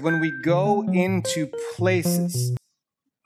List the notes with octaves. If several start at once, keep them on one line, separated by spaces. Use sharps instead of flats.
G6
D3
A3
F#3
A2
C5
A#4
A2
F3
B2